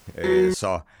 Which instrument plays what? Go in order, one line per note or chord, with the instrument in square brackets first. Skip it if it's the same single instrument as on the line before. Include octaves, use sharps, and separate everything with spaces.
[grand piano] F#3